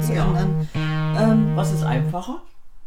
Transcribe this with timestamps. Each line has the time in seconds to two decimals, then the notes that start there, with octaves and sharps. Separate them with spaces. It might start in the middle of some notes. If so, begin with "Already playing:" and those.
Already playing: D#3
0.76 D#3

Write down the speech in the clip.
zu Ja. ändern. Ähm, Was ist einfacher?